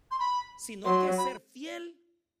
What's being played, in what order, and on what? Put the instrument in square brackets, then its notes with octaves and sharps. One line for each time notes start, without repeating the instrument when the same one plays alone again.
[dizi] C6
B5
[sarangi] F#3 [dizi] C6
[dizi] B5